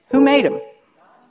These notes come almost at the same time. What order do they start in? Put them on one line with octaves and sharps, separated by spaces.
B4 A4 G#5 C#5